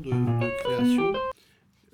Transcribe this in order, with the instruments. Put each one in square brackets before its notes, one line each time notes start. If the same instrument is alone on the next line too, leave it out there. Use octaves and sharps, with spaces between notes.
[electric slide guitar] B2
A#2
C#5
B4
B3
G4
C5